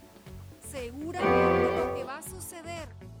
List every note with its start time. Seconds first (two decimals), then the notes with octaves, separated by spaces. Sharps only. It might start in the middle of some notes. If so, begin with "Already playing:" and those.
1.18 F2 B3 G4 C#5